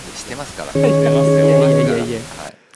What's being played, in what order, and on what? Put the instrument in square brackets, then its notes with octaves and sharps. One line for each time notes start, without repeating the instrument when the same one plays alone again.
[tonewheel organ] D#3 C#4 G#4 C#5